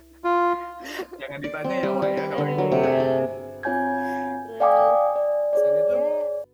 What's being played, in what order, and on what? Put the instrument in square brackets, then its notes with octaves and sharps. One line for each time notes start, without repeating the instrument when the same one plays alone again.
[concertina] F4
[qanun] D5
C4
G3
G3
B4
D3
F#3
C3
G#4
G#4
[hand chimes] C4 F4 C#5 G#5 G6 G#6
D5 F5 G5 G#5 D6 D#6
D5
G#4 C#5 D5